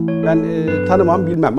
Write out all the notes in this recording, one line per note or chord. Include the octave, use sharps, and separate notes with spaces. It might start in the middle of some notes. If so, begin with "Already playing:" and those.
Already playing: E3 A3 E4
C#5
A4
G2 F#3 B3 D4 A4 B4